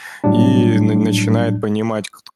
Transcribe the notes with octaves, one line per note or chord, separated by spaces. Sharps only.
A2 F#3 G3 D4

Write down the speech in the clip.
и начинает понимать,